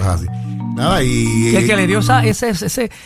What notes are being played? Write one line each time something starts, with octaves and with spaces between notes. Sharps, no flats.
A#2
F#3
D4
A#3
D4
D4
D4
A#3
A#3
A#2
D4
A#2
D4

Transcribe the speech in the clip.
es así. Nada, y. Y el que le dio esa, ese, ese,